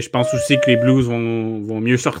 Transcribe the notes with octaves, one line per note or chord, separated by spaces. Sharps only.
D5
D#5
D5
D5